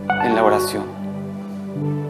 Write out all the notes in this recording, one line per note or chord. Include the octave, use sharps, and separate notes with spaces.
F#5
A5
F#4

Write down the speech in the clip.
en la oración.